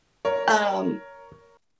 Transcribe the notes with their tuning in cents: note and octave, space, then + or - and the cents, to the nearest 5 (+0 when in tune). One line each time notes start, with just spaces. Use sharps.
A#4 +0 C#5 +10